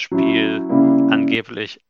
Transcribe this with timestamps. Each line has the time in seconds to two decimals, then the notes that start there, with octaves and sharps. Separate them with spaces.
0.11 F#3 C#4 E4
0.69 C#3 G3 A#3 E4